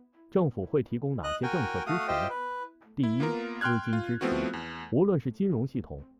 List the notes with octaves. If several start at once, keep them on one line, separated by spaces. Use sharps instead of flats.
D#5 F#6
F#4 A#4 G5 G#5
A3 F#4 F5 D#6
F4 G4 C5 D#5 E5 G5
B4
E4
A#3 B3 F4 A#4
G5 C6 F6 F#6 G#6
F4
F3 A3 B3 C4 E4 F#4
E2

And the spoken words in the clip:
政府会提供哪些政策支持呢？第一，资金支持，无论是金融系统